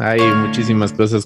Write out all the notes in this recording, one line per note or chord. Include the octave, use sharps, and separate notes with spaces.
A2 D3 C#5 F5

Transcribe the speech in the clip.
hay muchísimas cosas.